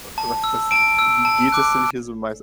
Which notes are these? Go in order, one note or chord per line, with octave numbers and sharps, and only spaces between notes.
A5
E6
A5 D7
E6
A5
D6 F#6